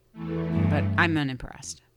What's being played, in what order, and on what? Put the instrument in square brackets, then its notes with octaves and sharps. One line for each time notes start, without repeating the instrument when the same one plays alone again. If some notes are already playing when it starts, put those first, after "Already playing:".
[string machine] E2 E3 A3
[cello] G2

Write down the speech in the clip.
But I'm unimpressed.